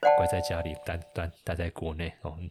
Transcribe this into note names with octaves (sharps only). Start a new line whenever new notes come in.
C5 D5 F#5 G5 A5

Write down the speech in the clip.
乖在家里，待待待在国内哦。